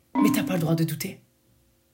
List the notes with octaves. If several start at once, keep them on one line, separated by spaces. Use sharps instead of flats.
C4 D4